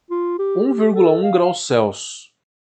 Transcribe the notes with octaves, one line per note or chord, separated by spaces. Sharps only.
F4
G4
G4
A4
F5